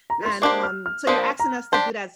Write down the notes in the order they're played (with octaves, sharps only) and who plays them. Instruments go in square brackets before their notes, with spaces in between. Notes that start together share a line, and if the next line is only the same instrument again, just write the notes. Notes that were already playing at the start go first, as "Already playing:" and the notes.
[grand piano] A#5
C6
[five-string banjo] A#3 D4 G4 C5 [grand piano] D6
[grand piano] F6
F6
[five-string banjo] F3 A#3 D4 G4 C5 [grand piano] D#6
[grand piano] A#5
[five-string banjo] D4 G4 C5 [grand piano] A5